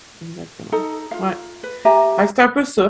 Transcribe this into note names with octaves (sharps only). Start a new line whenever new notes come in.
D#4 A4 A#5
F4 F5
B4
G4 E5 G#5 A#5